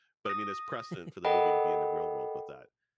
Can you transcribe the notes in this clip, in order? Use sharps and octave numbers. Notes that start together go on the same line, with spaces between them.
D#6 A#6
A4 A#4 D#5 F#5 G5 B5